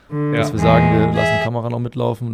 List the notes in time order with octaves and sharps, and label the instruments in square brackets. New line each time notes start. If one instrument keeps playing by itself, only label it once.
[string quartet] D3
E2 G#3
G#4 E5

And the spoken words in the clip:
Ja. Dass wir sagen, wir lassen eine Kamera noch mitlaufen.